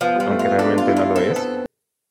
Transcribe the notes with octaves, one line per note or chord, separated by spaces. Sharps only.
F3 B3
F3 G3
A3
F4
B3
D4 A4
F4
E4
F4
C4 A4
B3
A4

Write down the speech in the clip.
aunque realmente no lo es.